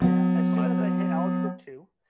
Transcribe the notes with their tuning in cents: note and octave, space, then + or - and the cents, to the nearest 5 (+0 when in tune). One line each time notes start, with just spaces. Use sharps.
F#3 -35 B3 +35